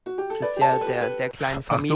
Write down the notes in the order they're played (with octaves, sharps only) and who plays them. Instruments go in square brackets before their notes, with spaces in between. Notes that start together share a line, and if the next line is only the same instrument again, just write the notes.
[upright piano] F#4
G4
A4
[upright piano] B4 [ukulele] D5
[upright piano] G4
[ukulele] A5
[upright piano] A4
[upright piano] G4 [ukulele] B4
[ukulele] B4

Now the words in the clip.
Das ist ja der, der kleinen Familie.